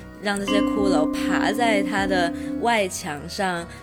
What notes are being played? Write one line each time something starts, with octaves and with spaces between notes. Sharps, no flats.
C4 D4 C5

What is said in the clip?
让这些骷髅爬在他的外墙上，